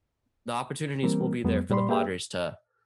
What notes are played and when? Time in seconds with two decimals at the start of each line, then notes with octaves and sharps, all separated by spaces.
1.03 E3 G3 A#3 C4 A#4
1.44 F2 F#3 G#3 B3
1.70 A#2 G3 D5 B5 C6
1.89 A#3 G4 G#4 B4 E5 G5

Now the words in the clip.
the opportunities will be there for the Padres to